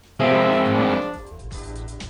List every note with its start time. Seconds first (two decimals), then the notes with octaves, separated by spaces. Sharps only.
0.20 F3 G#3 C4 E5
0.75 D4